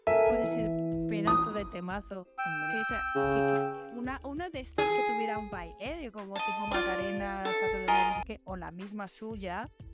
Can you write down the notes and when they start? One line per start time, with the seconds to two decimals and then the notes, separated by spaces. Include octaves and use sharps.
0.07 A4 A#4 E5 G#5
0.31 B3
0.44 E3
1.27 D#6
2.38 G5 E6
3.15 C#3
4.78 G#4
6.36 D#5 A5
6.71 F4 D5
7.45 A4
7.88 F4 G#4 A#4 D#5